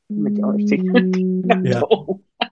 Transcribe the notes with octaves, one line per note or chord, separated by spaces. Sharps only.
G#3
F#3
F#3